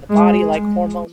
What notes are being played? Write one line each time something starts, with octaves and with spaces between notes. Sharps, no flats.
G#3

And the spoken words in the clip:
the body like hormone